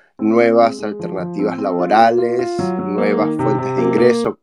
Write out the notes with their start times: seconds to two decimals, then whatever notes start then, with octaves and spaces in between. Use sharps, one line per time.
0.19 C4
0.40 C4
0.60 G#3
0.79 G#3
0.99 F3
1.18 F3
1.39 C4
1.58 C4
1.79 F4
1.99 A#3
2.18 F4
2.39 F4
2.59 F#3
2.79 F#3
2.98 A#3
3.18 D#3
3.39 C3
3.59 C3
3.78 A#3
3.98 A#3